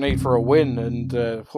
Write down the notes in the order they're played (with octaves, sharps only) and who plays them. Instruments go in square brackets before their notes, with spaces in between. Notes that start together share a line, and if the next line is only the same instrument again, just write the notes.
[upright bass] F#2 C3